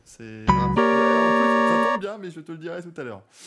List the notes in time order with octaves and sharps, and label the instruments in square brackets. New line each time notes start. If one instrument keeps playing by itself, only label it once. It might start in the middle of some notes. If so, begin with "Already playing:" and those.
[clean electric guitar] C#2 F#3 B5
[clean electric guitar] A#3 G4 A#4 [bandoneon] C#5 D5 A#5